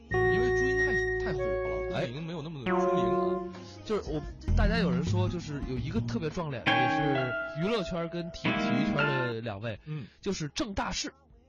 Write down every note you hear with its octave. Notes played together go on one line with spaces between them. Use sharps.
A1 F#4 A#6
C#5
F#3 F4
E1
F3
G#2
B3
C#4
A#1
A#1
D#3 C#4 G5 G#5
E5 F6
D#3 G3 G#3 A#3 E4
F4 D5 A5 F6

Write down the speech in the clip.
因为朱茵太太火了，郭可盈没有那么出名啊。就是我，大家有人说，就是有一个特别撞脸的，也是娱乐圈跟体体育圈的两位，嗯，就是郑大世，